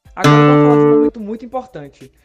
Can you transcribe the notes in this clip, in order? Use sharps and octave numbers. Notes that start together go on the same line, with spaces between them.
D3